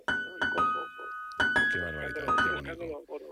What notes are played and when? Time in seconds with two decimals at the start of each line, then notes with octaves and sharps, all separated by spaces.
0.08 F#6
0.42 F#6
0.58 D#6
1.40 F#6
1.56 G#6
2.28 D#6
2.38 F#6